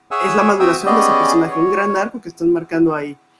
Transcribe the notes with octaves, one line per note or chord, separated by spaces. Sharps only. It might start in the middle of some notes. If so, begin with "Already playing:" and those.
G#4 C#5 E5 F#5 G#5 E6
C4 F#4 E5 G5 D#6 E6
B3 C#4 G4 G#4 D5 D#5
C#5